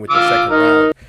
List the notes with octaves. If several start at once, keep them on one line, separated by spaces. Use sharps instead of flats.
F4 D6 E6
D#4 A#4